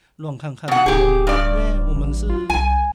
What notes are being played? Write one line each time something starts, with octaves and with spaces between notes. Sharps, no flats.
B2 F#5
D1 G4 G#4
G2 D5
A1
F4
C2 G#5